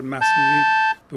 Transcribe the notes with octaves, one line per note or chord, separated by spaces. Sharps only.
A5 G6